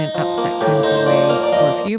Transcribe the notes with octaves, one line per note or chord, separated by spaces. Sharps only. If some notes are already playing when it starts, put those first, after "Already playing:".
Already playing: D#4
F3
A#3
A2 G4
D#4 C5
C5
F3 D5
A#3 F5
D5
F3 D#5